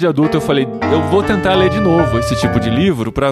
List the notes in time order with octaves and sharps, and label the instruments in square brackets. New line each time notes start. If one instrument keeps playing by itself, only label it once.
[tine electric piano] A3 A#3 G4
[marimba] F#2 B3 D#4 [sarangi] G#3 [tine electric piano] A#4 E5 F5
[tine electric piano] D3 [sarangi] A4
[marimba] E2 B2 G#5 [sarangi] D5
[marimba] D2 A2
[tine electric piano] F2 A#3 F#5 [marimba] G#2 G#6